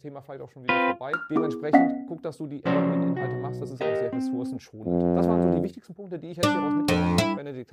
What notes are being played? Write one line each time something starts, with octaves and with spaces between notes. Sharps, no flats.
C4 F4 B4
F6
B3 E4 G#4 D6
B3 C#4 D#5 F5 F#5 B6
F3 F#3 C#4 F#4 C5 D5
B1 F#4
G4 A#4 D#5
C4
F2
D4
F2
E4